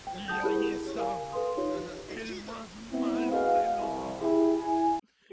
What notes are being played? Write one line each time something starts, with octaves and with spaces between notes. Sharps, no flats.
G5
F#5 A5 D#6 G6
E4 G4 G#4 A#4 B5
A#4 F5 G#5
A4 B4 F5 C6 D#6
D#4 F4 G4 B4 C#5
B3 C4 E4
E4 F#4 G#4 B4 D#5 F5
C2
E4 G4 G#4
E4 G#5